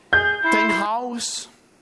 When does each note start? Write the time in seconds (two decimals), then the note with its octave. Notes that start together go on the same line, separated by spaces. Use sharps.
0.13 G#4 G6
0.43 E4 C6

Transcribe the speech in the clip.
dein Haus,